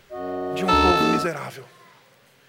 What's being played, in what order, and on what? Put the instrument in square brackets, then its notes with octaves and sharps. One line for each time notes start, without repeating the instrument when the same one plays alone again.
[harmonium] F#2 F#4 D#5
[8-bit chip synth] D2 D4 A#5 [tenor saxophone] A4 [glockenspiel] E6
[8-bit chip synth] A#3 D#4 G4